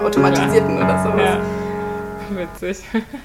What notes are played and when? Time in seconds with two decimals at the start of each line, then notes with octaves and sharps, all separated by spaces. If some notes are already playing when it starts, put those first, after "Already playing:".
Already playing: G#3
0.17 C#3
0.49 F#2
0.81 F#2
1.13 G#3